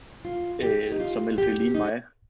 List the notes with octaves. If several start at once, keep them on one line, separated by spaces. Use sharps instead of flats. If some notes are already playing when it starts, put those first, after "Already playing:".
F4
G4
D#4
F4
G4
D#4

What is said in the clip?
øh, som ellers ville ligne mig.